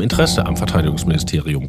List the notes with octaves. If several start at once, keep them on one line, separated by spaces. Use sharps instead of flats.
F#1 D2 F3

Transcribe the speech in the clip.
Interesse am Verteidigungsministerium